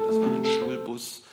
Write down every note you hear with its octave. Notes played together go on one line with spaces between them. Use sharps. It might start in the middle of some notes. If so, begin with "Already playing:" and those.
Already playing: A4
A3
C3
A4
C5